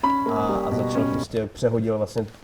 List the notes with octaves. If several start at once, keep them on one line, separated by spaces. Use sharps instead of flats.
C#4 B5
A#3
G3
B2
C#4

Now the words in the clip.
a, a začal prostě přehodil vlastně